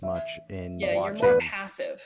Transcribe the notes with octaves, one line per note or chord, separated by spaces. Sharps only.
E5
D5
B4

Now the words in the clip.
much in yeah watching. you're more passive